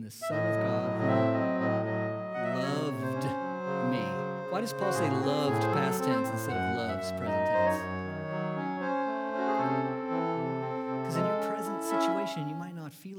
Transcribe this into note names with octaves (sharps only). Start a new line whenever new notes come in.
E5
A2 D#5
F#3
A2
D#5
C4 E5
F#3 D#5
A2 D#5
F#3 D#5
F#3
F#3 F#5
E5
D#5
C3 C#5
C3
C5
C#4
F#3
C#3
F#3
C#3
C#3
C#3
F#4
A2 G#4
F#4
C4 G#4
A2 G#4
C5
F#3 A4
C4 A4
C5
A2
F#2 F#5
F#2
E5
F#2
E5
D#4 D#5
F#2 C5
C#5
F#2
D#3
F#3
C#4
C#4 C5
A3
C#4 F#4
G#4
C3 A4
C4
E3
C3
C4
C3
G#3 A4
C#4
E4
C#4 E5
C#4